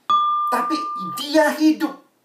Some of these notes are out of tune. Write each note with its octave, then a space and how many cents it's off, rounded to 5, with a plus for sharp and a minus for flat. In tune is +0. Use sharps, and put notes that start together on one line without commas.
D6 +30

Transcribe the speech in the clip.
Tapi dia hidup